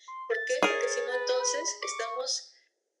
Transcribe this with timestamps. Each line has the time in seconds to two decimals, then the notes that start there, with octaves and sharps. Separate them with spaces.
0.08 C6
0.31 A6
0.63 G#4 A#4 C#5
1.10 B4
1.40 B5
1.82 C#6 D6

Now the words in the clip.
¿Por qué? Porque si no, entonces estamos